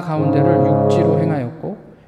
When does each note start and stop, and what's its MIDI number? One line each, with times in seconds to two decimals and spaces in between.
0.17 1.34 44
0.17 1.34 49